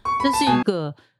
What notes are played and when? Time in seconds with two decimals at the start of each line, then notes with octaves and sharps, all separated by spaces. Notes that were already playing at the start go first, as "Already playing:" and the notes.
0.05 C#6
0.20 B5
0.33 A5
0.47 B2 G#5